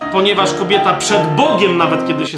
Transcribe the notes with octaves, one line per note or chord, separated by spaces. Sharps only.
D2 D#4 D#5
D3 F3 A#3
D2 G4 G5
D3 F3 A#3 A4 A5
C3 C5 C6
F3 C4 D#4 C5 C6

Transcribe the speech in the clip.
Ponieważ kobieta przed Bogiem, nawet kiedy się